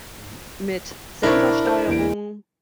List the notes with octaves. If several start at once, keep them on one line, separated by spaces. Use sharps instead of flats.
B1 D4 E4 A#4 C5 C#6
C5 A5 G6
E2 A#3 D7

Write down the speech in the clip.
mhm. mit Sensorsteuerung,